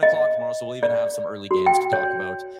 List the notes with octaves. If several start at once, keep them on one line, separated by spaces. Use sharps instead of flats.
D#5
D5
F#4
G5
C#5